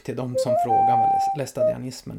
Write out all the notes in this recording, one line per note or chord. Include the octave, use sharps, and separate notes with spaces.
C5
D#5
F5
G5
D#5